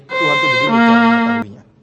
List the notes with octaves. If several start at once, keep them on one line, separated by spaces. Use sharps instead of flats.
C5
A#3